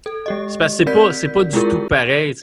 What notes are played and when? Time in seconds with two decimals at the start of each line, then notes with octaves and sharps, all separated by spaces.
0.06 A4
0.26 G#3 G4 D#5
0.87 C4 A#4 D5 G6 B6
1.53 G#3 E4 F4 G4 G#4 A#4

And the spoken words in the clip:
c'est parce que c'est pas, pas du tout pareil.